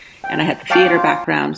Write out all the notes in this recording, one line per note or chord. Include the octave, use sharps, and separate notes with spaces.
G5
C#5 F5 G5 A5 D6
F4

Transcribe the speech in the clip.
and I had the theater background.